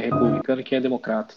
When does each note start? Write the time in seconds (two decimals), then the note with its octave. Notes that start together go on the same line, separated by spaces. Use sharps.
0.11 G1 D#6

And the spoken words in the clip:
republicano e quem é democrata.